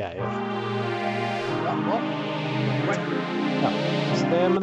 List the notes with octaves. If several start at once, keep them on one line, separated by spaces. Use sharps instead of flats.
A#2 G#3 G4
G4
F4
C3 D#3 G#3 D#4
D4
D3 F3 G#3
C4
D4
D#4
C3 G3 F4